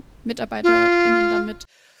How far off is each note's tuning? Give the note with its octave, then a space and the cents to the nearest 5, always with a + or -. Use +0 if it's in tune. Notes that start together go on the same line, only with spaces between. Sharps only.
F4 -10